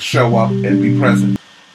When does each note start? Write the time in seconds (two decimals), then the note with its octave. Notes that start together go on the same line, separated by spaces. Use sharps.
0.13 B2
0.32 G3
0.50 G4
0.69 D4
0.88 B2
1.07 G3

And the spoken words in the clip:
show up and be present